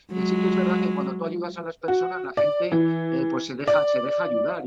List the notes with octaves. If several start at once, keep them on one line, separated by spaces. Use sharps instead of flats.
F#3 G#3
F#4
D5
E3
D5